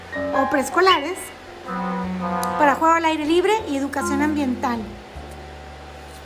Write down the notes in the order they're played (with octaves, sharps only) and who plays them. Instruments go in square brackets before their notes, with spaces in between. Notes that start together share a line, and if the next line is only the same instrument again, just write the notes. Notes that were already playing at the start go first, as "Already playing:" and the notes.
[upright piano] F#2 D5 A#6
G5 G#5 C6 G#6
F#4
B6 C#7 F7 F#7
[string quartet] F#3 [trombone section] B3 C4
[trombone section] F3 B3
[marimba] F2 G#3 F4 C6 F6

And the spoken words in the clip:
o preescolares para juego al aire libre y educación ambiental.